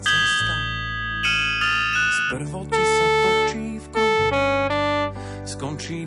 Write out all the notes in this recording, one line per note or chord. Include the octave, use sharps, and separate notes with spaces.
D#6 G6 G#6 B6 F#7 G7
F6 C#7 D#7 E7 F#7
D#6 F6 A6 F7
F#6 E7
A4
A4
C#4
D4